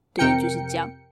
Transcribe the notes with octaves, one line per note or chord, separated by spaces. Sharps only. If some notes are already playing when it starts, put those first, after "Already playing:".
F2 C3 A#4 G5 C#7